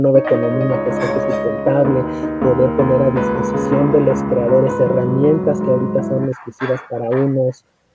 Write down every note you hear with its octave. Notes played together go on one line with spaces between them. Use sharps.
D#4 C#5
D#5
D#4 C#5
D#5
G#3 C#5
D#5
C#2 C#5
D#5
C#2 C#5
D#5
C#2 C#5
D#5
C#5
C#2 D#5
C#3 C#5
D#4 B4
D#2
D#4
D#4
D#2
A#3
D#2
A#3
C#2 B4
C#2
C#3
C#2
C#3
C#2
C#3
C#2
G#2 B4
F#3
G#2
F#3
G#2
G#2
G#2
E4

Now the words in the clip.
nueva economía que sea sustentable, poder poner a disposición de los creadores herramientas que ahorita son exclusivas para unos.